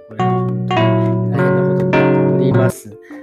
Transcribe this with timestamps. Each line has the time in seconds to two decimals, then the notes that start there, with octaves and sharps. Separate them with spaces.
0.19 B2 F#3 F#4
0.71 F#4
0.77 A#2 F#3 E4
1.34 C#3 F#3
1.93 C#3 F#3 D#4
2.51 A#2 F#3